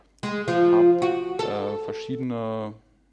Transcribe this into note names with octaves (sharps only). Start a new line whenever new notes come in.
G#3
F3 F4
F#4
A4